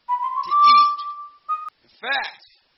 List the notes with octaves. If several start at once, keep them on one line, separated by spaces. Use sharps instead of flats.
B5
C6
C#6
D6
D#6